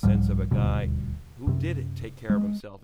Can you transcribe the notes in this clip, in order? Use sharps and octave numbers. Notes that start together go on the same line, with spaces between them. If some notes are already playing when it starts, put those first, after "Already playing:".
C2 G#2 F3 G3
D#1 D2 G2 B2
F#2 C3
G#3